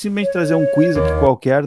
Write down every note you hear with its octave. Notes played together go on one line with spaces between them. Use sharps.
C#5
D#2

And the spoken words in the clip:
simplesmente trazer um quiz aqui qualquer